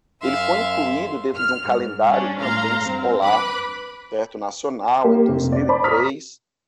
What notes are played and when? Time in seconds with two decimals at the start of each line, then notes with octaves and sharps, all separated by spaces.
0.22 F#2 E5 F5 C6
1.35 F6
1.67 G#2
2.09 G3 C#4 D4
2.40 A2 F5 A#5 C6
2.83 G2 C4
3.23 B4 B5 D6 F#6
5.04 A#3 G4
5.28 F1
5.52 D5
5.68 C5 A5 B5 D6
5.84 A#5 C#6 D#6 F6 B6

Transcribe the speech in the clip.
Ele foi incluído dentro de um calendário também escolar, certo, nacional em 2003,